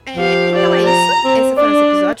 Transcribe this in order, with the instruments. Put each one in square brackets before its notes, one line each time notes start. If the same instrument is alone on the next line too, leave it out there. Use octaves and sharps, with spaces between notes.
[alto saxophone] F3 [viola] G4 F5
[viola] G4 D5
A#5
[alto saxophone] C4
[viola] D4 [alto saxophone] D5